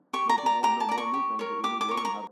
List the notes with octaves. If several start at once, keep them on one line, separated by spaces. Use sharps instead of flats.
G4 C#6
A#5
D5
A#5
G4 A#5
A5
D5 A#5
C#6
G4
A#4 C#5
G4 D6
D6
A#4 C#5
C#6
A#5